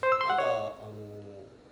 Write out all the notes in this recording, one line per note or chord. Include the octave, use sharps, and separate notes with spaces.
C5
E6
C6
F#5
C#5